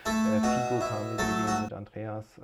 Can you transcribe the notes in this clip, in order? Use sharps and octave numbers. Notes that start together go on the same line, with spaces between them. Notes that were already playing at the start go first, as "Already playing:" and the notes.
A3 E4 A4
B2 F#4
E4
F#3 A3 A4
F#4